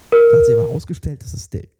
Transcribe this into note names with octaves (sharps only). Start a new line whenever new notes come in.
A#4